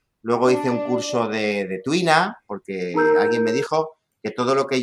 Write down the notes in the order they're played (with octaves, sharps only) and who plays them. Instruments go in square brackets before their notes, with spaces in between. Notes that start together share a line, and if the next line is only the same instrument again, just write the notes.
[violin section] D4
[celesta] D#4 A#4 A#5 E6 G6